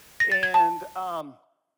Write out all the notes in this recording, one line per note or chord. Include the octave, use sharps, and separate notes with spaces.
A#6
A6
G#6
A5